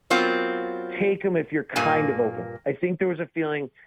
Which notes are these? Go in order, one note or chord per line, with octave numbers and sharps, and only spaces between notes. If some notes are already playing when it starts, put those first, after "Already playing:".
F#3 B3 C4 F4 A#4 F5
G2 A#2 A#3 G#5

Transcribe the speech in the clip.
take them if you're kind of open. I think there was a feeling